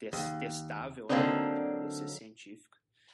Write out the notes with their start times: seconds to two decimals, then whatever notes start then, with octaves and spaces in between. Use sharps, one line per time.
0.13 D#2
1.09 D3 F#3 A#3 C4 D4 D#4